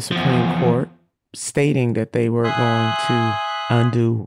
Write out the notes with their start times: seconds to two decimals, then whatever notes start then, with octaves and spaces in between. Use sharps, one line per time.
0.12 E2 F3
2.44 E5 G#5 C6 D#6 F#6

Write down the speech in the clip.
Supreme Court stating that they were going to undo